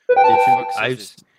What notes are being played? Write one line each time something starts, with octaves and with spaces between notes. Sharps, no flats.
B4
G5
A5
G5